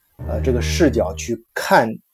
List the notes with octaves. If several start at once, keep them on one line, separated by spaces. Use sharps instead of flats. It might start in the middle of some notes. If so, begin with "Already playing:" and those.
D#2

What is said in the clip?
呃这个视角去看